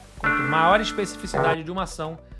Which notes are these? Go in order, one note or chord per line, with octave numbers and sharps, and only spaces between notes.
A3 D4
C#2 C3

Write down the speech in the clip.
quanto maior especificidade de uma ação,